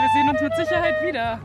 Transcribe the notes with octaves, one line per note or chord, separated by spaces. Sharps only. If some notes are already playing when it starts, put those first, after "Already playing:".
Already playing: A5
D#5
E5
D#5
D#5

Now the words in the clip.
Wir sehen uns mit Sicherheit wieder.